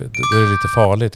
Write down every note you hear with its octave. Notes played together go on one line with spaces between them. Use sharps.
D7
D6
G6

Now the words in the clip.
då är det lite farligt.